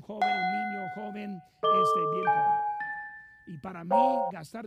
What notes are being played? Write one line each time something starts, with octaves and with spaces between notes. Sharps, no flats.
F#5
A4 D#5 D6 G7
G#5 G6 D7
A6
C5 C#5 F5 G5 A#5